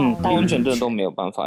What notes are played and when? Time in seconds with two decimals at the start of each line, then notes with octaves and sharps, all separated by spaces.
0.19 F2
0.25 A#2
0.30 E3
0.36 G#2
0.41 A#2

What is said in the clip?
嗯，泡温泉的人都没有办法。